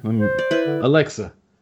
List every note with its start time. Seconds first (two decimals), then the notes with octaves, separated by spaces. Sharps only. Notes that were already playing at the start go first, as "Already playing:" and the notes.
0.20 C5
0.38 D5
0.51 E4 B4
0.66 D3